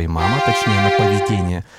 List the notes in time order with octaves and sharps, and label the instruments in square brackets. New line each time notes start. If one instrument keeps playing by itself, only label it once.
[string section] F4 G4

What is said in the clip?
и мама, точнее на поведение,